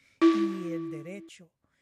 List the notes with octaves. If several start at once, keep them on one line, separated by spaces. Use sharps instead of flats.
E4